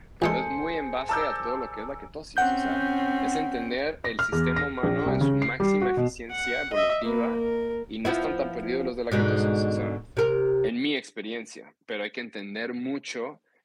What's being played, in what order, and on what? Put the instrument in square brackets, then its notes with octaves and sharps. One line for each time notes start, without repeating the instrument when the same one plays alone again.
[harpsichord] A1 G#3 C6 [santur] G#4 A4 C5 [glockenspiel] G#5 C#7
[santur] A#4 D5 [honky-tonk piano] A5 E6 G6
[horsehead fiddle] C4 C#4 [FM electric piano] F#5 G6
[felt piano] A#6
F6
E2
A#6
A#1
C2
C#3
C7
G3
F#4
B2
[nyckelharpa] F#5
D#5 E5
A#3 B4
A#4
[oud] F3 B3 E4
G#2 B2 D3
C3 A#4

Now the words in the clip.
pero es muy en base a todo lo que es la ketosis, o sea, es entender el sistema humano en su máxima eficiencia evolutiva y no están tan perdidos los de la ketosis, o sea, en mi experiencia, pero hay que entender mucho